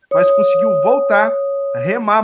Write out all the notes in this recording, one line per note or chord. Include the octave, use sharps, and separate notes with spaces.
C#5 D#6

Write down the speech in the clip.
Mas conseguiu voltar, remar